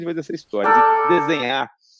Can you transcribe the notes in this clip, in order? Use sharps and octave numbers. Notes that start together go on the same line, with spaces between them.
A4 A#4 D5 G5